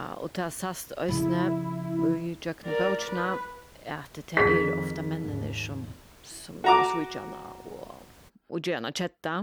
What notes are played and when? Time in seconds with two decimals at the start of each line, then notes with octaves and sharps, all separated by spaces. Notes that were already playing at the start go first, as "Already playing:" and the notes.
1.08 F2 C#3 E4
2.66 A#4 D5
3.09 B4
4.37 F2 D#3 G#4 B6
5.17 G#1 D#2
6.64 F#4 A#5 D6